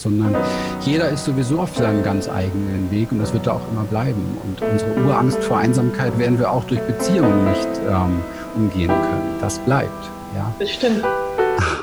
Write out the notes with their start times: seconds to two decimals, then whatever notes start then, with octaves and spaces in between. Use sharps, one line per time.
0.25 C4
0.34 F#2 D#3 F#3 B3 D#4
1.76 A3 C4
3.19 E2 B2 F#3
4.62 A3
4.97 G3
5.32 A3
6.04 B2 F#3
6.76 A3
6.99 A3 C4
7.23 B3 D#4
7.46 C4 E4
8.89 E2 D#3 G3 E4 G4
11.03 G4 B4
11.38 F#4 A4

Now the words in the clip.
sondern jeder ist sowieso auf seinem ganz eigenen Weg und das wird da auch immer bleiben. Und unsere Urangst vor Einsamkeit werden wir auch durch Beziehungen nicht ähm, umgehen können. Das bleibt. Ja. Das stimmt.